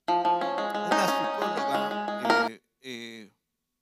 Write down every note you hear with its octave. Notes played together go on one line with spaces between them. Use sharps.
F3
F3
C#4
G#3
G#3
C#4 D#4
C#4
C#4
G#3
C#4
G#3
G#3
G#3
A#3
A#4